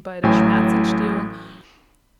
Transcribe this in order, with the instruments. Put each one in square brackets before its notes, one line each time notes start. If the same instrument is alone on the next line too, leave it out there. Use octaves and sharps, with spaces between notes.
[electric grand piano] A1 A2 F#3 G5 G#5